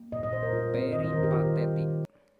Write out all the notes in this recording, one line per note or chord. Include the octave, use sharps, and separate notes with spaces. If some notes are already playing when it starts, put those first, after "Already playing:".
Already playing: A#3
A#2 D#5
D#5
A#2 C5
A#4
G3 F4
C4
D#3 D#5
C5
D#3 A#4
G4
D#3 F4
G3
D#3